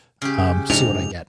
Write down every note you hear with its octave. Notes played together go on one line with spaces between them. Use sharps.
C#3 G4
F2 G#2 C3 D4 F7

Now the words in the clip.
um, see what I get.